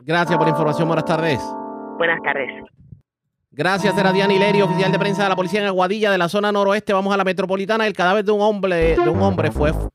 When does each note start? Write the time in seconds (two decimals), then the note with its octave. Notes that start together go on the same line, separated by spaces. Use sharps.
0.25 C3 A3 A#3 D4
3.76 D#3 E3 F#3 E4 A#5
8.81 G#1
8.97 F4
9.14 G2
9.37 A2
9.55 C2
9.71 G#1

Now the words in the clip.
Gracias por la información. Buenas tardes. Buenas tardes. Gracias, era Diana Hilerio, oficial de prensa de la policía en Aguadilla, de la zona noroeste. Vamos a la metropolitana. El cadáver de un hombre, de un hombre fue